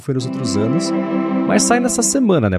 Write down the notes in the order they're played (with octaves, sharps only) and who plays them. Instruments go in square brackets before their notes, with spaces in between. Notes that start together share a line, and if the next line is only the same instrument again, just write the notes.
[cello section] E3 G3 C4 E4